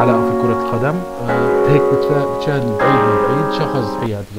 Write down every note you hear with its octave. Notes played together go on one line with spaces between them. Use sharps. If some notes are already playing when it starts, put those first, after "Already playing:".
Already playing: A#3 C#4 F#4
G#3 C#4 F#4 B4
G3 C4 D#4 G#4